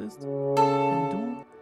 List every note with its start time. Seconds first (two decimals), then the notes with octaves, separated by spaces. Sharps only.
0.20 C#3
0.57 A4